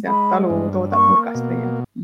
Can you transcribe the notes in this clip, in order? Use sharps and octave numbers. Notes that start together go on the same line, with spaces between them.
G#3 B5
G2
A#3 C#6
B2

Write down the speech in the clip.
sealt talu toodab nurgast leiad mm.